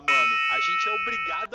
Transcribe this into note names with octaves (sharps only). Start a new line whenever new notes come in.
E6 A#6 C#7 D#7 E7